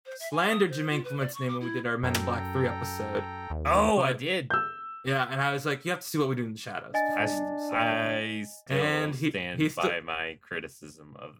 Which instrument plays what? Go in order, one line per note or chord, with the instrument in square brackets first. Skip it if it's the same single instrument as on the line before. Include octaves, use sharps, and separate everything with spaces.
[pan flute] C5
E5
G#5
D#6
C5
F4
B4
D5
C#6
D6
E4
[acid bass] F#2 [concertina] A4 G5 A#5
[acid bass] D#2
[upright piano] E6 G6
[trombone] D4 [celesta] D#5 G#5 A6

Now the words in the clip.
slandered Jemaine Clement's name when we did our Men in Black 3 episode. oh, I did. Yeah, and I was like, you have to see what we do in the shadows before I, you st- I still And he- stand he still- by my criticism of